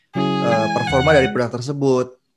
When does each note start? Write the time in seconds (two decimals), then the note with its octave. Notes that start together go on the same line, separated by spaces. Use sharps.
0.15 C#3 F#3 C#4 E4 G#4
0.51 E3 G#3 E4 G#5
0.87 E2 C#3 E3 F#5
1.23 G#3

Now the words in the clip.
eh, performa dari produk tersebut.